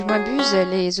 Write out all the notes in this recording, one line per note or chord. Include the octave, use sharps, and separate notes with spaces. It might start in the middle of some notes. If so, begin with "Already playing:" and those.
Already playing: F#3
G#4
C#4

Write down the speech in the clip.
je m'abuse, les